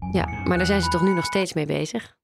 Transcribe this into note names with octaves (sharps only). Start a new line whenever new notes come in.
F#2 G#5
F#2
E2
G#2 C#7
F#2
E2 F#6
B5
C#7